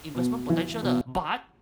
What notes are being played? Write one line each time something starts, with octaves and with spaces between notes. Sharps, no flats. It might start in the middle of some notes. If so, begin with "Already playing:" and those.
B2
E3
B2